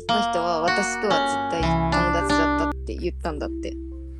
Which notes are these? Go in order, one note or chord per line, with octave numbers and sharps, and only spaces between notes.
A#3
F#4
C#4
E3
D4
D4